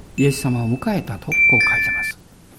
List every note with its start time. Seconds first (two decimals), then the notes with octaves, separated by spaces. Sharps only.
0.18 E7
1.32 D7
1.61 A6